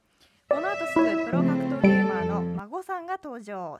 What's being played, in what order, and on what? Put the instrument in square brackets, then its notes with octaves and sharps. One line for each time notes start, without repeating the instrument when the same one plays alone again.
[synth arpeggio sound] D5 [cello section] E5
[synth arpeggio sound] E4 C#5
[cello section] C#3 A3 C4 [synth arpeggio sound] F3
[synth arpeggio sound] G3 D7 [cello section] A4
[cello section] F2